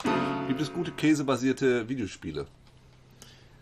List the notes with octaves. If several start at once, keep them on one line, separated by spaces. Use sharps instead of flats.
D2 C#3 F#3 A4 A5 D#6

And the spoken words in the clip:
Gibt es gute käsebasierte Videospiele?